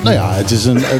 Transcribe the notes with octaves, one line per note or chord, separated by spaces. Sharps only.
A2
G2